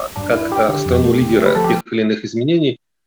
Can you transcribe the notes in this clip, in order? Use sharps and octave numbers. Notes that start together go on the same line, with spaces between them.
G2 D4
G2 E4
G2 G4
D3
F2
A3
D2
A3
B4
F3 A4
G4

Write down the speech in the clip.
как страну лидера тех или иных изменений,